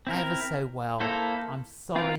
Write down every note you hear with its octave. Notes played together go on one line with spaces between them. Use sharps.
C4 E4 A#4
A#3 E4 A4 C5
C4 F4 A#4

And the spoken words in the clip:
ever so well. I'm sorry